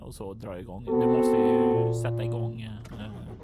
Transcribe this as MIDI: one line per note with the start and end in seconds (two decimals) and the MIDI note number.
0.88 1.69 59
0.88 1.99 60
0.88 1.99 66
0.88 1.99 69
1.74 2.61 46